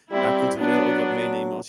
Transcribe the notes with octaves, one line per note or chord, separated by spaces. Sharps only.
G3 C4 E4
F#3 B3 D4